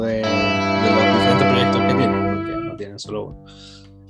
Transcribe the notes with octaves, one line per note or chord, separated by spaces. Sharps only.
G2 E4